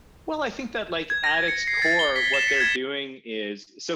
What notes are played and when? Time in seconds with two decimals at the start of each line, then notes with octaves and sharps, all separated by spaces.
1.10 G#6
1.24 A#6
1.48 C#7
1.67 C7
1.82 A6
1.99 G7
2.16 B6
2.34 E7
2.48 C#7
2.60 G#6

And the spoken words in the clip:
Well, I think that like at its core, what they're doing is so.